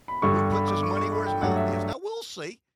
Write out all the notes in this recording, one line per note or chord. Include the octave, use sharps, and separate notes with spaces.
B5
G2 D3 G3 C#6
C#6
B5
D6
C#6
C#6
B5
G5
G2 F#3 A3 F#5
E5
E5